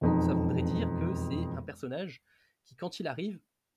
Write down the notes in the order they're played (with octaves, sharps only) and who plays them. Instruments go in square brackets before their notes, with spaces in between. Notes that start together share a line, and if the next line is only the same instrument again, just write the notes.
[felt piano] E1 F2 D#4